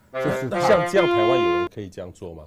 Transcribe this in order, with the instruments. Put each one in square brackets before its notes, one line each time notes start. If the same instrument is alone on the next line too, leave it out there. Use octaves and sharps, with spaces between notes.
[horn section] C3
F3
F4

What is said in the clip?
这是那像这样台湾有人可以这样做吗？